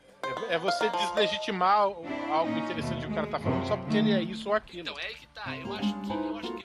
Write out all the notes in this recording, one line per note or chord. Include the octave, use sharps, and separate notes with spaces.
C5
B3
F5
A#3
F3
D#5
C4 D4 E4
A#2 C#4 D#4
D#2 B2 A3
G#3
F#2 C3 F3
D3 D#3 A3
C3
A#3 G4
G3 G#3 A#3 C#4 D4 F5
D#4 E4 B4 C5 G#5 A5
A#3 F4 F#4 A4 A#4